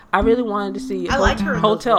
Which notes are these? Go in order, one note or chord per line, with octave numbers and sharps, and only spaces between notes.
C4
A#3
A3
G3
E3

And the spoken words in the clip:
I really wanted to see I Hot- like her in Hotel.